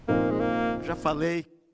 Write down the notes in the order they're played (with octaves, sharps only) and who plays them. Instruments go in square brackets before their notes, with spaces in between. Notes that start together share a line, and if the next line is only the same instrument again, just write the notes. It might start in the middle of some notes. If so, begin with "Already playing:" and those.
[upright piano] A#2 F3 C4 D#4 A#4 [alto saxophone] A#3
[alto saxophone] G#3
A#3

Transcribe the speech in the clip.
Eu já falei,